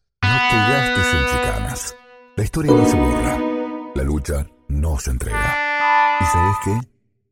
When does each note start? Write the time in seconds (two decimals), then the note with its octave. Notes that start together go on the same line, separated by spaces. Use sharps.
0.24 B3
2.68 D3 A#3 B3 D#4 F#4 B4
5.32 D4
5.81 A5 B5 D#6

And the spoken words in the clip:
No te gastes en chicanas. La historia no se borra. La lucha no se entrega. ¿Y sabes qué?